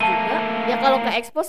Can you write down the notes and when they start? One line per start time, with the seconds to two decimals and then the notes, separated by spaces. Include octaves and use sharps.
0.01 A3 A#3 A5 D#7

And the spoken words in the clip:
juga. ya kalau ke expose